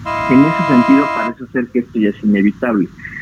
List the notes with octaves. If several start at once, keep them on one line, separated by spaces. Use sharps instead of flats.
E4 D#5 F5 C6 E6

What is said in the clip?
En ese sentido, parece ser que esto ya es inevitable.